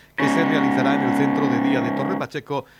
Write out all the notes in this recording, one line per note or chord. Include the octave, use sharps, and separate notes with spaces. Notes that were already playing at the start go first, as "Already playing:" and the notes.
G#2 C#3